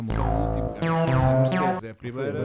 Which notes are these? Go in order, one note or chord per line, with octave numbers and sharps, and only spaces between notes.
A1
E3
C3
F#3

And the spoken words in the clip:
São o último gajo. A. Mercedes é a primeira.